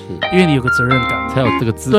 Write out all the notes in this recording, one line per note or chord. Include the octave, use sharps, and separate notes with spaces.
D#5 G5
F6
C4 F5 E6
C#4 F4